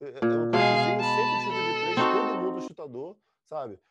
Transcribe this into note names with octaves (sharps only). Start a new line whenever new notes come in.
A#2
B2 G#3 G#4 F5
A5 B5
A4
C4 D#4 F#4